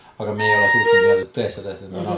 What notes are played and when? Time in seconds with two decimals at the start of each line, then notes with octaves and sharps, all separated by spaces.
0.39 A#5
0.83 A#4